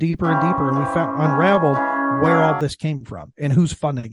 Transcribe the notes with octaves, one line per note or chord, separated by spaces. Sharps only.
C#3 E3 G3 C4
C#3 E3 G3 C4
C#3 E3 G#3 C#4
C#3 E3 G#3 C#4
F#3 A#3 D4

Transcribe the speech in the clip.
deeper and deeper and we found, unraveled where all this came from and who's funding